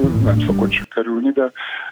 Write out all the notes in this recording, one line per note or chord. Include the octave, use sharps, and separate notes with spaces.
E3
A2
A2
D4
G3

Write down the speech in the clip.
nem szokott sikerülni, de